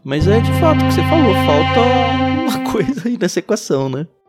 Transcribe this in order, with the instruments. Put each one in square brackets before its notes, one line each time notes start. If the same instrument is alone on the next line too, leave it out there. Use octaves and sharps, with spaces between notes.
[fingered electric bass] F#2 D3 [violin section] C4